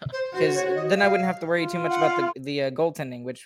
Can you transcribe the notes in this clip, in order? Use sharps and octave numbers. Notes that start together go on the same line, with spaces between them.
C5
F#4 C5
C#5
D#5
F5
F4
F#5
F5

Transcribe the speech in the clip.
Because then I wouldn't have to worry too much about the the uh, goaltending, which